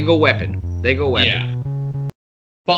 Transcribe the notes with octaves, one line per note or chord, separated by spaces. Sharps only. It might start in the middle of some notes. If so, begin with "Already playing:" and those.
Already playing: G#2
F2
F#2
F2
F#2
F#2
A#2
B2
C#3
C#3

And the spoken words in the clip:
go weapon. They go weapon. Yeah. But